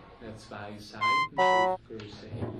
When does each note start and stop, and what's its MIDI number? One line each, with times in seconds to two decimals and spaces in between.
1.01 1.24 84
1.38 1.74 54
1.38 1.64 83